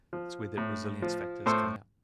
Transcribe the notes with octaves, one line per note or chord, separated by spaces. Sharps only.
F3
A2
F3
A2 A4 C5